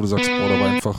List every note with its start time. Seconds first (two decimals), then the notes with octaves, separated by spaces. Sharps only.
0.18 B3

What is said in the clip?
du sagst, boah, da war einfach